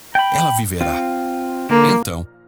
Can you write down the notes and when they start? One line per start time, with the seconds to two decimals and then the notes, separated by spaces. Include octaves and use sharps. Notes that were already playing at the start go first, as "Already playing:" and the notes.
0.15 G5 B5
0.81 C4 F4
1.70 D3 A#3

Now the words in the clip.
ela viverá. Então,